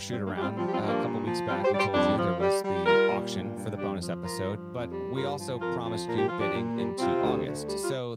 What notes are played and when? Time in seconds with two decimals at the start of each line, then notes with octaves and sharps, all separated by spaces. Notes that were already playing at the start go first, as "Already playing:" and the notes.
Already playing: G2
0.11 G3 C4
0.26 A#3 D4
0.34 G3 G4
0.41 C4 F4
0.57 F3 C4 F4
0.66 G4
0.73 C4 F4
0.80 G2
0.87 A#3 D4
1.03 A#2
1.26 F3
1.48 G3 C4 F4
1.64 G4 C5
1.71 G3 D5
1.79 G4 C5
1.94 F2 D4 G4
2.17 F3
2.40 G3
2.63 G3
2.75 G4
2.86 G3 F4 A#4
3.09 A#2
3.32 G2
3.55 G2
3.78 F2 D4 G4
4.01 F3
4.23 G2 F4 A#4
4.47 F3
4.69 F2
4.92 G3
5.15 G2 F4 A#4
5.38 F3
5.61 F2 F4 A#4
5.84 F3
6.07 A#2 A#4
6.17 G4
6.28 F3 F4
6.38 D4 G4
6.53 A#2
6.76 G3
6.99 C3 C4 F4
7.22 D2
7.45 D2
7.68 G3
7.83 F4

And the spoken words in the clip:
shoot around, a couple weeks back we told you there was the auction for the bonus episode, but we also promised you bidding into August. So